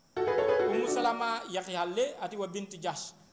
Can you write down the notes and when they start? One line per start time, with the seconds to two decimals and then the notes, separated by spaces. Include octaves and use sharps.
0.16 F#4 A4
0.27 G#4 B4
0.38 A4 C#5
0.48 G#4 B4
0.59 F#4 A4
0.73 F#4 A4
0.87 D4 F#4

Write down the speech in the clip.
ummu salama yakhi halle ati wa binti jahsh